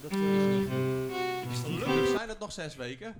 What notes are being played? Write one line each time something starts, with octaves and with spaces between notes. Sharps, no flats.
G3
C3
F#4
B2
B3 C4 G4